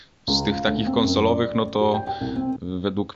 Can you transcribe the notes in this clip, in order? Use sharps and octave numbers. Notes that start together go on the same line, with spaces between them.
C#2
F5
D2
C4
F#2
D5
G4
G5
G5
C2
C4